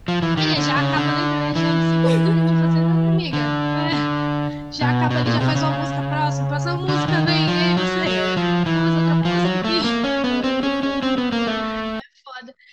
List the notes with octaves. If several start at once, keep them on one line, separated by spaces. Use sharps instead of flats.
F3
E3
D#3
D3
C#3
D3
E3
D3
D3
B2
B2
A#2
C3
C#3
D3
D#3
D#3
F3
F#3
F#3
F3
E3
F3
F#3
A3
A#3
C#4
B3
C4
C#4
C#4
C4
B3
A#3
A3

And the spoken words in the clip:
É, já acaba na internet antes de se encontrar de fazer nada, amiga. É, já acaba ali, já faz uma música próxima. Próxima música, vem, ei, você. É. Vamos fazer outra música aqui? Foda, foda, foda. É foda.